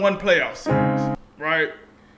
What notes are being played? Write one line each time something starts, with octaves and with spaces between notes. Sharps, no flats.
C#3 G#3 C4 D#4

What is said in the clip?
one playoff series, right?